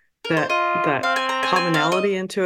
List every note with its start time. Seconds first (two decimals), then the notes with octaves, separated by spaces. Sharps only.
0.25 A#4
0.37 C5
0.49 F4 D#5
1.03 C4 F5
1.16 G#5
1.29 A#5
1.43 G#5
1.56 G#5
1.74 F5
1.92 D#5